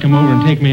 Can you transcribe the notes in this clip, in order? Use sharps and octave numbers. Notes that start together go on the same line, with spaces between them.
D4